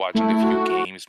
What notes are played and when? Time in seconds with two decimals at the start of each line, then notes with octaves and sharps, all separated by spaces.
0.15 A3 E4
0.43 F#4